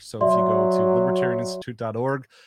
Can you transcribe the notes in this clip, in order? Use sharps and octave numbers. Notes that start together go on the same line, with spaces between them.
F#3 D5 E5 C6